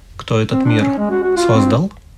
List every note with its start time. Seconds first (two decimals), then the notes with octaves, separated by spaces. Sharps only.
0.52 C4
0.65 D4
0.80 C#4
0.98 G#3
1.10 F#4
1.23 F#4
1.37 F4
1.55 C4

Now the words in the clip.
кто этот мир создал.